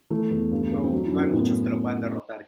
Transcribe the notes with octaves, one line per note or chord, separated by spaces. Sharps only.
E3 A3
E2
G2
G2
C4
F#3 D4
E4
F#2
C4
A2 B3